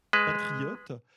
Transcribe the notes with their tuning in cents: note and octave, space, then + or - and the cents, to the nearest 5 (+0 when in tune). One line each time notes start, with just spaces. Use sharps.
G#3 -5 B4 +10